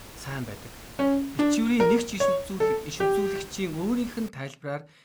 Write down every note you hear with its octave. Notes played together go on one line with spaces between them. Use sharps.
C#4
D4
A#4
C#5
A4
G4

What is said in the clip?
сайн байдаг бичвэрийн нэг ч иш үзүүлэг иш үзүүлэгчийн өөрийнх нь тайлбараар